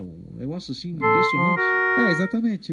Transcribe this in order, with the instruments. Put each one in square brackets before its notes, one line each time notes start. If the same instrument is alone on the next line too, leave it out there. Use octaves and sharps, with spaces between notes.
[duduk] A4 [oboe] C6
[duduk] F3
[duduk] F#4 [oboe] A#4